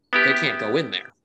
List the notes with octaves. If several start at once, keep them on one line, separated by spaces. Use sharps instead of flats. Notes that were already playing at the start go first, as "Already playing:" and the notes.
B3 E4 G4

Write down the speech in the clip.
they can't go in there.